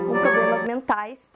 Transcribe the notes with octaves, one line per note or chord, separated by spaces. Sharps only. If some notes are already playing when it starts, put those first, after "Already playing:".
Already playing: F3 G3
F#3 D5
C#5
F#3 D5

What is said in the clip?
com problemas mentais.